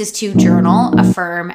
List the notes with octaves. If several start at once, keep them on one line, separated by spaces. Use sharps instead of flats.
A#2 F#3 A#3 D#4
A#2 F#3 A#3 D#4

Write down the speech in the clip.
is to journal, affirm,